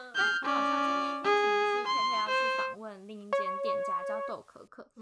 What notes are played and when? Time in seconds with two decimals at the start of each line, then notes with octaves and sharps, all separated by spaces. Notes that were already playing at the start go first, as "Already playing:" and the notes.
0.15 F6 G6
0.45 C#4 D5
1.24 G#4
1.87 C6
2.28 C5
3.33 C#5